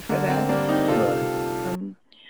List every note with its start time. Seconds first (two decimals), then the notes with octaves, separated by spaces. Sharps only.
0.09 D3 A#3
0.30 C4
0.49 G3 A#3 D4
0.69 C4 D#4
0.88 C3 F4 A4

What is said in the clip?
for that. Right. Um